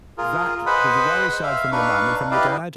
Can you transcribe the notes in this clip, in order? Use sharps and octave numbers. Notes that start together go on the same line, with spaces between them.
F4 G#4 A#4
G#4 B4 C5 D#5 F#5 B5
E5 F5
D4 D#4 B4 F5 C#6
E4 G4 B4 D5 D#5 F5